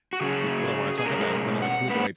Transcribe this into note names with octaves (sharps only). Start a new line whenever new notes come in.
F#4
C#3 F#3 C#4 G#4
G#4
B2 G#3 C#4 A#4
F#5
A#3 C#4 B4